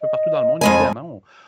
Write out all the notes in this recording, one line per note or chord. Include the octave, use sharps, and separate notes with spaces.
D#5
F2 G#3 G#5 B5